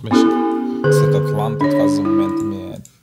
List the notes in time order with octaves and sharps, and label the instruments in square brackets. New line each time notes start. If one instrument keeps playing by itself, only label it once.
[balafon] B3 C#4 E4 G4 A4
D3 G#4 B4
D4 C#5
E4